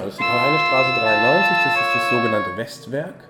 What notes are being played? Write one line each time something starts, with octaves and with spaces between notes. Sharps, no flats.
F4 C6 E6
A5
C#5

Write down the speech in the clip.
das ist die Karl-Heine-Straße 93, das ist das sogenannte Westwerk,